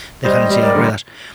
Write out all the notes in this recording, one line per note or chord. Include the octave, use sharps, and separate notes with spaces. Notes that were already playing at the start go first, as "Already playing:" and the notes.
G3 C5 D#5
G3
A#4 D5
D3